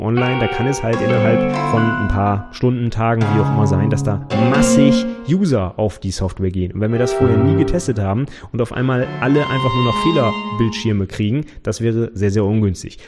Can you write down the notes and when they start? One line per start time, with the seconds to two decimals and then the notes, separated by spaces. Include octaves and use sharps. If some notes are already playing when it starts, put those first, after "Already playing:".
0.17 F#4 G4 A#4 B4
0.93 G3 B3 C5 C#5
1.10 D3 A4
1.53 B3 E4 F4
1.77 F#6
3.21 G#2 C#3
4.30 F#3 G3 C4
4.54 A#3 C5
6.89 G4 A#4 E5
7.21 G2 C#4
8.72 A#2 C#3 F#3
9.01 A#2 D3 F#3 A3 C6
9.35 C3 A#5 C6
9.86 G#3 A3